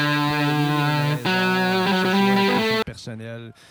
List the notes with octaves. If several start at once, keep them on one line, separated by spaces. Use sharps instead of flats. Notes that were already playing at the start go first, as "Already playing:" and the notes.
Already playing: D3
F#3
G3
F#3
F#3
G3
G3
B3
A3